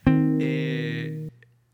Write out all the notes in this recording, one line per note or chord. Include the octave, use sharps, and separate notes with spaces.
D#3 C4